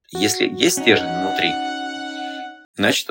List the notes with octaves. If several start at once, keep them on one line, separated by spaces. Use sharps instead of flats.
F#4
C#4 D#4 F#5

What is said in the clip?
Если есть стержень внутри, значит